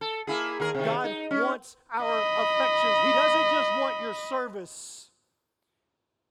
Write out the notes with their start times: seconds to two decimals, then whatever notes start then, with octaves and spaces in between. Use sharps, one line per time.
0.01 A4
0.27 A#3 E4 G#4
0.60 D#2 G#4 A#4
0.75 C3 D#3
1.04 D#4
1.31 C#4
2.02 D#5 B5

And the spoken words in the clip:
God wants our affections, He doesn't just want your service.